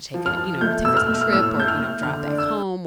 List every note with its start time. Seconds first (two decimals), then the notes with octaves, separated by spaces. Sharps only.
0.14 F3
0.26 F6
0.37 F3
0.61 A3 G6
0.85 B2 E6
0.97 F6
1.09 A3
1.21 F6
1.32 A2 E6
1.56 A3 G6
1.68 F6
1.79 A3
2.03 D3 F6
2.27 D4
2.38 E6